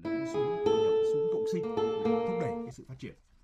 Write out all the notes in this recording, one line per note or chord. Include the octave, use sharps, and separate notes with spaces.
E4
G#4
A4
A#3
A4
A#3